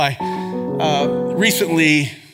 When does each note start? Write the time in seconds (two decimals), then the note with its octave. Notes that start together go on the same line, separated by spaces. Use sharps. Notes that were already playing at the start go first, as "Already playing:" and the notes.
0.20 F#3 A5
0.36 F#3
0.53 B3
0.68 C#3
0.83 F#3
1.00 B3